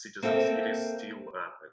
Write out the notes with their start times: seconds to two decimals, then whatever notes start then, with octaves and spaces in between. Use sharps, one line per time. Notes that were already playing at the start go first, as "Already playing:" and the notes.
0.22 A#3 C4 A4 E5